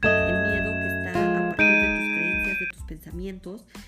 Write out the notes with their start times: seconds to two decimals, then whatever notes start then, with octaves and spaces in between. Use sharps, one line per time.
0.03 F#2 A3 D#5 G#6 E7
1.15 F3 G#3 F4
1.59 G#3 D#4 G6 D7 D#7